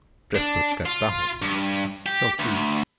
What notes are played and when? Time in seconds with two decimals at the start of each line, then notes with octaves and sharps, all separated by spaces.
0.35 D4
0.86 F4
1.42 G2
2.06 G4
2.40 D2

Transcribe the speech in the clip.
प्रस्तुत करता हूँ। क्योंकि